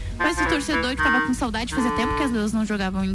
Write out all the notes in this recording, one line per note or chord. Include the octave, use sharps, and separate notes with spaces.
F3
F3
E3
E3
D#3
D#3
D3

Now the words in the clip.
Mas o torcedor que estava com saudade fazia tempo que as Leões não jogavam em